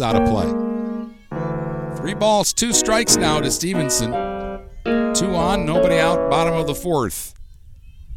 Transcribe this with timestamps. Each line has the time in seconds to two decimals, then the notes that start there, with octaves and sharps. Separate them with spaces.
0.10 A#3 C#5 G5
0.36 G#3 A#3
1.31 D2 E3
2.70 B3 D#4 F#4
3.07 A#2 F3 G#3 D#4 F#4 G#4
3.73 B3 D4 F#4 D#5 A5
4.12 F2 G3 F5
4.86 G#3 A#3
5.40 D3
5.75 A2 C#4
5.89 E3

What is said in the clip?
out of play. Three balls, two strikes now to Stevenson. Two on, nobody out, bottom of the fourth.